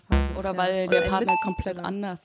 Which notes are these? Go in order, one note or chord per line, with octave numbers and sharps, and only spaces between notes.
C#2
B4
A5